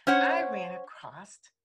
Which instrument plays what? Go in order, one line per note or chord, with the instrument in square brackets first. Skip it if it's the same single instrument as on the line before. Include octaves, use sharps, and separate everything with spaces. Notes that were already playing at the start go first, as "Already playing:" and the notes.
[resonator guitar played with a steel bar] C#4 C5 C#5 F#5